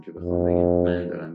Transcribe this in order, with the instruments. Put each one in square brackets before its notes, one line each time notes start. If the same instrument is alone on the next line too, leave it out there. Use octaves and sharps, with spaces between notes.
[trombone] F2